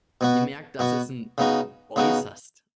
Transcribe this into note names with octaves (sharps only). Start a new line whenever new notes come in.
B2 B3 F#4
B2 B3 F#4
C#3 B3 D#4 F#4
C#3 B3 D#4 F#4